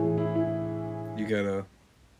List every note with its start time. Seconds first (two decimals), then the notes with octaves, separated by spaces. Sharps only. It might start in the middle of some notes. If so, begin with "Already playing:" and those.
Already playing: A2 E3 G#4
0.18 E4
0.35 E4